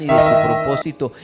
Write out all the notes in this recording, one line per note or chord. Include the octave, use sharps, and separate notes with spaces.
D#3 E5
D#5
E5